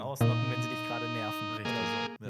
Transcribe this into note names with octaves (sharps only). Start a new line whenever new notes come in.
A#2 D#4
A#3 G#4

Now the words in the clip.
ausnocken, wenn sie dich gerade nerven Richtig, oder so. Ja.